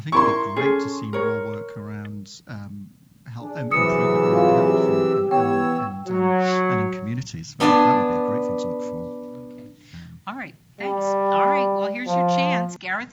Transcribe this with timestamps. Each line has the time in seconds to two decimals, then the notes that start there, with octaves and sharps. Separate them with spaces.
0.12 E4 A#4 C6 C#6
0.56 C#4 G#4 A4
1.13 A#4 C#5
3.41 D4 G#4
3.71 C3 E3 F#3 G#4 D#6 E6 C#7
4.33 F4
4.64 G4
5.31 E3 B3 C#5 G5 E6
6.07 F#3
7.60 B3 D4 G#5 A5 C6
10.81 G3
12.07 F3